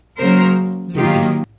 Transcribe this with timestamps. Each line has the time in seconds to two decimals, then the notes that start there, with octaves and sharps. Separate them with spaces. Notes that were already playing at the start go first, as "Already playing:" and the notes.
0.18 C#3 F#3 A#3 A#4 C5
0.97 D#3 F#3 A#3 F4 G4